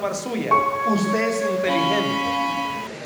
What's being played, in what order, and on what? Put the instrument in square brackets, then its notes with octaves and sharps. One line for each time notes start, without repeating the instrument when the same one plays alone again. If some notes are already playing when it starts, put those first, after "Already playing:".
[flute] C#5 [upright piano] C#6
[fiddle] C#4 B5 [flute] F5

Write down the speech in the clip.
par suya, usted es inteligente.